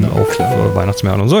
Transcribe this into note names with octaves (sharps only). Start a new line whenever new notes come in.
A4
A#4
F#5
B4